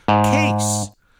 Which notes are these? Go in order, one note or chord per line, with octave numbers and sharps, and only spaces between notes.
G#2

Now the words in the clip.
case